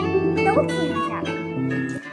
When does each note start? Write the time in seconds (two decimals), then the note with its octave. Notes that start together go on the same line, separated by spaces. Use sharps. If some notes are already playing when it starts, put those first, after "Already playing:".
Already playing: F#2 E3 F#4
0.13 G4
0.24 E3
0.35 A4
0.56 E3 B4
0.90 E3
1.22 E3
1.56 C3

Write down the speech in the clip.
来，都静了下来。